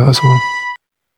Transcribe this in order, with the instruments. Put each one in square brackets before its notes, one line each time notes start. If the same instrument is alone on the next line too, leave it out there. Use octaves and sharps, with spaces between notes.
[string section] B5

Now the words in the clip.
also.